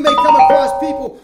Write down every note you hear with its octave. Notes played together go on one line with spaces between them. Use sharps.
D#6
B5
A#5
G5
C#5